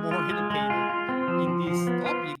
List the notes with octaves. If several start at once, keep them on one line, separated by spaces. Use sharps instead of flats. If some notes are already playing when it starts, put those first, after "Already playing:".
Already playing: G#3
F4
G#3
G#3
F4
F4
C4
F3
F3
F3
B3
F4